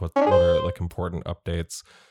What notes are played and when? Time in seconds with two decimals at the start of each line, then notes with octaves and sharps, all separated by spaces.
0.16 C#4
0.21 D4
0.26 G#4
0.31 C5